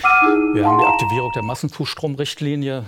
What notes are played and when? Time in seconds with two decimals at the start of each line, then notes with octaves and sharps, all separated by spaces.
0.04 F#5 D6 E6 F6 D#7
0.22 D#4 E4 G#4
0.62 F5 F#5 A5 C6
0.82 A#5 E7